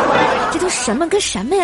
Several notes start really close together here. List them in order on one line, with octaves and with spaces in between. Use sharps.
B4 A5 C5